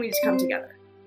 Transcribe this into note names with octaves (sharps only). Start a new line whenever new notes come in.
D5
C4
C5